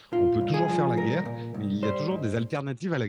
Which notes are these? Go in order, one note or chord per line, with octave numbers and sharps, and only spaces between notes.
A#2 F4
C2
G#4
F3
C2 A#4
A#2
C2
G3 C5
G#2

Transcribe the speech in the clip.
on peut toujours faire la guerre, mais il y a toujours des alternatives à la